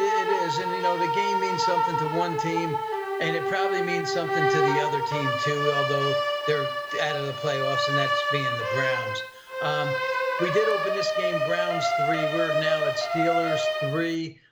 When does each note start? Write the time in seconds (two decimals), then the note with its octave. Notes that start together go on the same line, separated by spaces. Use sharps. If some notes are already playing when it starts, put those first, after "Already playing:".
Already playing: A4
0.28 A#4
0.72 A#4
2.04 A4
2.92 G4
4.24 G4
4.68 A#4
5.11 D5
5.56 D5
5.99 D5
6.43 D5
6.87 D5
7.32 D5
8.63 C5
9.51 C5
10.39 D5
10.83 D#5
11.70 F5
12.14 D#5
13.01 F5
13.46 D#5